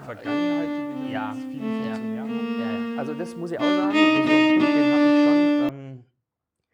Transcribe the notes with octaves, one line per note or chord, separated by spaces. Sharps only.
D4
C4
A3
A#3
D4
D#4
D#4
D4